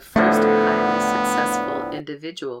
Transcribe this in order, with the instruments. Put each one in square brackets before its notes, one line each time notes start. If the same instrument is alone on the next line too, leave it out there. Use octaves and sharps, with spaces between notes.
[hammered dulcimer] A2 D3 F3 [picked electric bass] A3 [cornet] B3